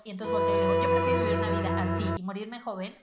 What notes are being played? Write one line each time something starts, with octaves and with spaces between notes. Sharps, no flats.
F#2 E3 B4